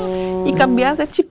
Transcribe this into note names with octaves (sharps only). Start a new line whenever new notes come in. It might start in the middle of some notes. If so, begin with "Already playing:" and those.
Already playing: F#3